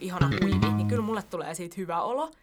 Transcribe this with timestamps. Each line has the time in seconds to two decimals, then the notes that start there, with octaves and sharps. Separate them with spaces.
0.21 C#3
0.31 G2
0.41 G3
0.52 F#2
0.62 G#2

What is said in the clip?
ihana huivi, niin kyllä mulle tulee siitä hyvä olo.